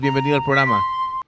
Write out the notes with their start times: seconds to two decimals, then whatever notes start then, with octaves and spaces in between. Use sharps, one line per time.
0.02 A#5
0.50 B6
0.66 C6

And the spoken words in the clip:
Bienvenido al programa.